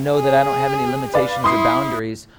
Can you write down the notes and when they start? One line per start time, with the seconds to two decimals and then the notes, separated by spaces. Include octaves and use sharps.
0.16 G#4
1.14 B4 D5 F5
1.44 E4 C6 D#6 C7